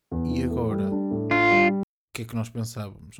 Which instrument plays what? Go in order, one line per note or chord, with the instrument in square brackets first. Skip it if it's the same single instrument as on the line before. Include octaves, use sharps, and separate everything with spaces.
[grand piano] E2
E3
A3
G3
D4
A2
[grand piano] D4 [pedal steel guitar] F4
[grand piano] G3